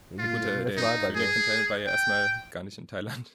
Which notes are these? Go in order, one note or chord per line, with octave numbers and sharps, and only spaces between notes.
F4
D#4
G#4
G5